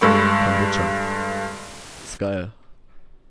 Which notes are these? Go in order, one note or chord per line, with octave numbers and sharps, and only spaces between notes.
G2 G#3 A4 B5 C#6